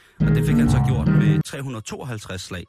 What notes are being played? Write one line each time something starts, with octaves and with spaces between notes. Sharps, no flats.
A#1 D#3 G#3
D3 D#3 A#3
C2 G#2
D2
D3 D#3 G3